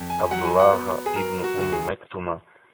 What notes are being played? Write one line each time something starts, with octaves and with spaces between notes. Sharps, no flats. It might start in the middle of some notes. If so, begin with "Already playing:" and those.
Already playing: F2
G#5
F#3 F#5
G#5
F#5
B3
G#4
F#3 A#4
F#4
D2 F#4
G#4